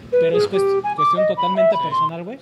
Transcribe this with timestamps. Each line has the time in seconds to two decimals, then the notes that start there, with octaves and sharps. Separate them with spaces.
0.13 B4
0.33 G#4
0.52 G4
0.84 G#5
0.98 D6
1.17 D#5
1.37 B5
1.57 E5
1.74 B5
1.91 C6